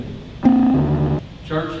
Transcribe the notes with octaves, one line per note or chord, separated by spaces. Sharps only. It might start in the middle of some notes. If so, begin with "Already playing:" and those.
A#3 C4
D#2 D3